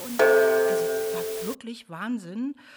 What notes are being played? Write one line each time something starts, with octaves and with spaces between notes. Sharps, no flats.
C3 A4